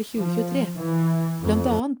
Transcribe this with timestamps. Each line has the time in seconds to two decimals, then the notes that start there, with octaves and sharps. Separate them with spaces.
0.18 F3
0.77 E3
1.42 F2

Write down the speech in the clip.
2023, blant annet